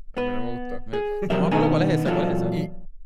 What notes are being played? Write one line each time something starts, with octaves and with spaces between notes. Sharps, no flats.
B3 B4
G#4
E2 F3 F#3 G4 A#4 E5
B2 D#3 B3 D4 G#5 A#5
E2 A#2 E3 F#3 F4 A4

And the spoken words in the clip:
A mí no me gustó. Me- no me acuerdo cuál es esa, cuál es esa. Y